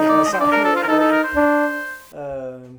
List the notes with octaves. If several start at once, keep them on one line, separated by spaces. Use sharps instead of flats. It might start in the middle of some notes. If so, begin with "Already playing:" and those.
Already playing: D#4
D5
D#5
C5
D4 D5
A#4
A4
F4
A#4
D#4 A4
A4
A#4
C5
D4